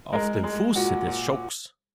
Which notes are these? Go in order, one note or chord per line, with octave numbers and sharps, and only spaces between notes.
G#3 A#4
G#3
A#2 F#4
A#2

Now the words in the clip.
auf dem Fuße des Schocks